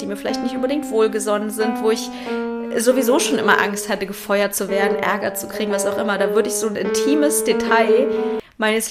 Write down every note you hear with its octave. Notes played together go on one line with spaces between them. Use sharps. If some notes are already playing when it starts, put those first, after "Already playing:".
Already playing: C#4
C4
B3
A#3
A3
G#3
A3
G#3
G#3
A3
G#3
G3
G#3
G3
G#3
G#3
A3
A#3
A3
G#3
A3
B3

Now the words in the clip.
die mir vielleicht nicht unbedingt wohlgesonnen sind, wo ich sowieso schon immer Angst hatte, gefeuert zu werden, Ärger zu kriegen, was auch immer. Da würde ich so ein intimes Detail meines